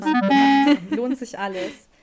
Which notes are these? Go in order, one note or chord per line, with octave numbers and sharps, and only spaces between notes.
D#4
B3
G3
C#4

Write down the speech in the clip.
man gemacht haben. Lohnt sich alles.